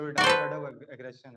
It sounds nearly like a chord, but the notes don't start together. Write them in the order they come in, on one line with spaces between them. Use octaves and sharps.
F#4 D5 C5 A4 B4